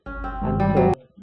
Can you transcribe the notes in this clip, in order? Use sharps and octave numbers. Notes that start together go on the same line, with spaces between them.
G1 C#4
C4
G2 D#3 G#3
G3
F#3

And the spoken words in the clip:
อันเชิญ